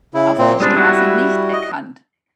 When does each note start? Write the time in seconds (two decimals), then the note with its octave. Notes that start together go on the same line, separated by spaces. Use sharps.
0.14 C#3 E4
0.38 A#2 C4
0.60 G3 G#3 C4 D4
0.76 E4 F#4
1.53 D#5